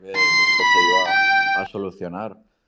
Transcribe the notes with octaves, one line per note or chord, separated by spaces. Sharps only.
C6
B5
G5